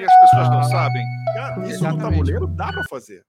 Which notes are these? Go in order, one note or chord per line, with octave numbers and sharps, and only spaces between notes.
F#5
B2
C#7
E5
F#3
D#3
F2
F#6